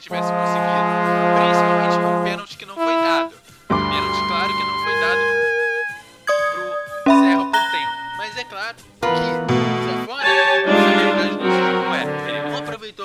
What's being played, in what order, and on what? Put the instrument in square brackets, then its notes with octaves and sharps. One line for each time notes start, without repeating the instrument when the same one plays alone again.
[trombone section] F3 G#3
[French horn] E4
[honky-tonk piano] D2 G2 D6 [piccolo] C6
[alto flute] A#4 [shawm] G#5
[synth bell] D5 D#6 G#6
C#4 E5 B5
A#5 F#6 A#6 G7
[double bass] E3 B3 [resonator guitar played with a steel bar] F4 A#4 B4
[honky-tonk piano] B2 [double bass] A3
[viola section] G4 C#5 G#5 A5
G3 G#3 D4 D#4 F4
F#3 C4 F#4 A#4
D3